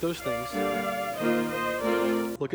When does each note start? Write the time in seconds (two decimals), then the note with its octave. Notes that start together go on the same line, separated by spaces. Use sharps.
0.20 D5 F5
0.53 D3 G3 A#3 D5 F5
1.17 D#3 A#3 F4 C5 D#5
1.49 C5 D#5
1.81 A3 C4 F4 A#4 D5